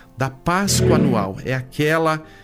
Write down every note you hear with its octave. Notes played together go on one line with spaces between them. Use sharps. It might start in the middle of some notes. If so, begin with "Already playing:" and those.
E2 B2 F#3 A3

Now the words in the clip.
da Páscoa anual é aquela